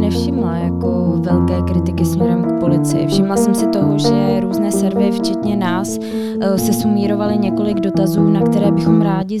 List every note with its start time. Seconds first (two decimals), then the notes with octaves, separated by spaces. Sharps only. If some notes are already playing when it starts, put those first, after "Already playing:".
Already playing: F2
0.15 A#3
0.37 A#3
0.60 F2
0.83 A#3
1.06 E3
1.29 F2
1.52 F2
1.75 E3
1.97 E3
2.20 A#3
2.44 E4
2.67 D3
2.90 E4
3.12 G3
3.35 A#3
3.58 E4
3.81 D3
4.04 A#3
4.28 A#3
4.51 E4
4.73 G3
4.96 A#3
5.19 E4
5.42 A#2
5.65 E4
5.88 A3
6.11 A3
6.34 A3
6.57 A#2
6.80 A#2
7.03 E4
7.26 A#2
7.48 E4
7.72 E4
7.94 E3
8.17 E3
8.40 A#3
8.64 E3
8.86 E3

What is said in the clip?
nevšimla jako velké kritiky směrem k policii. Všimla jsem si toho, že různé servy, včetně nás, eh, se sumírovaly několik dotazů, na které bychom rádi